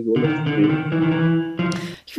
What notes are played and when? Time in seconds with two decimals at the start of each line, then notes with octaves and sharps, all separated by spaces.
0.16 D3
0.24 D#3
0.46 D3
0.64 D3
0.69 D#3
0.92 E3
1.02 D#3
1.11 E3
1.59 F3